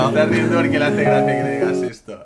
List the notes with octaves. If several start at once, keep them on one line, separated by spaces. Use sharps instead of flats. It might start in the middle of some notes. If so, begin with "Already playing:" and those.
Already playing: A#2 C#5
G#3
A#2
C#4
A#2
G#3
C#3 D#5 F#5
C#4
C#3
F#3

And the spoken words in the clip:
Se está riendo porque le hace gracia que le digas esto.